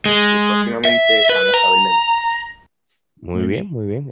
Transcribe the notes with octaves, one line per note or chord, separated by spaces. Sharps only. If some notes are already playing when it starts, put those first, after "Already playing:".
G#3
E5
B4
A#5